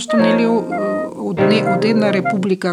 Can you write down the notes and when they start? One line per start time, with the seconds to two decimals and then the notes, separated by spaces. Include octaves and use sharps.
0.10 D#5
0.18 F3 A#3 D#4 A#4 C#5
0.71 F5
0.78 D#5
1.37 C3 D#3 G3 A#3
1.66 F5
1.81 G#4
1.88 A#4
1.97 C5
2.03 C#5
2.11 D#5
2.25 F5